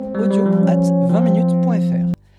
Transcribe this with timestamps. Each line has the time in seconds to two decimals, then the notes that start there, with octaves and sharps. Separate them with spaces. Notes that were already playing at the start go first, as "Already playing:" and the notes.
Already playing: G#3 C4
0.15 G3
0.30 G3
0.46 F3
0.62 C#4
1.09 F3 C4